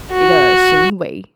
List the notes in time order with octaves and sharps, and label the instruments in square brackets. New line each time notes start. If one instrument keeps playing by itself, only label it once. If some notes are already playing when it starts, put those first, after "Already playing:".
[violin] F#4